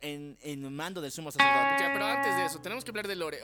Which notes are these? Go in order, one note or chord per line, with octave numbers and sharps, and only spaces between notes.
C#4